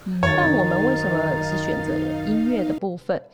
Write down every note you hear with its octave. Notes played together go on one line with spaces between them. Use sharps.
F#2 D#3 D#4 C#5 F5 A6